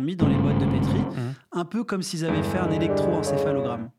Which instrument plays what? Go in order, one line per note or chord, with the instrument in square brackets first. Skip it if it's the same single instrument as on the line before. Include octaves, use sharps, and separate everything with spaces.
[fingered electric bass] G#1 G2 C#3 A3
[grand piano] E2 G2 E3 [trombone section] D3 G#3
[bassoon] G3
C#3